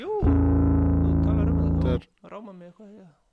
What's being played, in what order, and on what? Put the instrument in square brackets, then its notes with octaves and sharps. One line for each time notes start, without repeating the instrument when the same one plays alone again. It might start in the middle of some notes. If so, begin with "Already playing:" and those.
[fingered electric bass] A1 E2 C#4